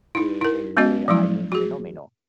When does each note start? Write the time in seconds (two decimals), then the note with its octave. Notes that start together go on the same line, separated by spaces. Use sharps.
0.15 D#4 E4
0.41 E4 A#4
0.77 G#3 B3 C#4 F#4 D#5
1.08 F3 F#3 G#3 E4
1.52 F#4 G#4